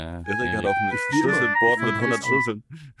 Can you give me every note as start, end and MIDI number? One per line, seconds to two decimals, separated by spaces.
0.27 0.58 80
0.66 0.91 79
0.91 1.12 71
1.13 1.25 82
1.28 1.54 62
1.55 1.73 82
1.79 2.01 64
2.01 2.17 61
2.24 2.43 83